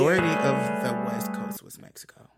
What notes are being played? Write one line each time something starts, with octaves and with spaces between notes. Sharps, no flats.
G3 A3 G#4 B4 C#5